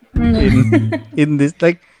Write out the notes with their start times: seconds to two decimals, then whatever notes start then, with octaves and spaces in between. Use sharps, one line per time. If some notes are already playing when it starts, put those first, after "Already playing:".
0.16 D#3
0.24 F2
0.32 D#3
0.40 G2
0.48 A2